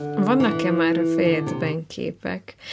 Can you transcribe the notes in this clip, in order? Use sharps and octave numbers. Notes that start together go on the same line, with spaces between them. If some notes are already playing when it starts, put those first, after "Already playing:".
Already playing: D3
E3
D3
C3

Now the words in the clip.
Vannak-e már a fejedben képek?